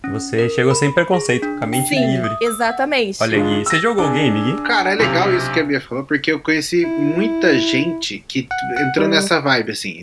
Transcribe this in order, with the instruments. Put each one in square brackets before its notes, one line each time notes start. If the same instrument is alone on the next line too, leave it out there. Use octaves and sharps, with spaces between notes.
[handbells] C#4
A#4
B5
G#4
D4
G5
E5
D#6
E6
F#5
[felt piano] D3 G#3 F4
E6 A#6
[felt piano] D4 [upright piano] G#4 D6
[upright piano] B1 C3 F7
[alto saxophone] E4
[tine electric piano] F#5
F#5
G3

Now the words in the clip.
Você chegou sem preconceito, com a mente Sim, livre. exatamente. Olha, Gui, você jogou o game, Gui? Cara, é legal isso que a Bia falou, porque eu conheci muita gente que entrou nessa vibe, assim.